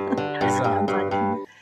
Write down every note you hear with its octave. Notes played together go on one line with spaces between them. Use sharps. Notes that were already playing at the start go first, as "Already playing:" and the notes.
Already playing: G2
D3
G2
G2
G2
G2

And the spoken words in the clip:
a Exato. né?